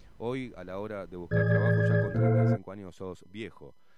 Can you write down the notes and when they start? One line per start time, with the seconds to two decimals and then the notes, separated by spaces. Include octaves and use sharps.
1.31 A2 E3 G#4 D5 G#6
2.14 A#2 A#3 E4 A4 C5 F5